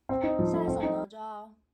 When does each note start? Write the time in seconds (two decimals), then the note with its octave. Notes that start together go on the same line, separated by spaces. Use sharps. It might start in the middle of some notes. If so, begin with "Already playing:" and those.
0.09 C4
0.23 D#4
0.39 F3
0.53 A3
0.68 C4
0.83 D#4